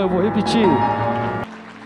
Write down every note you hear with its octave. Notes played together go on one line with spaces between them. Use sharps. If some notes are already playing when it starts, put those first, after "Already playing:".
Already playing: B1 B5
G#1
E3
G#2 G#5
G#2 A#5
A#2 G#5
A#2
B1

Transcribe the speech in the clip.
eu vou repetir.